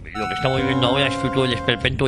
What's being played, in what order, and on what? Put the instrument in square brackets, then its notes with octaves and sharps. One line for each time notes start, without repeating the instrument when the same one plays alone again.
[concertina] F#5 E6
[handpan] C3 C#4 B4 [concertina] C5 F5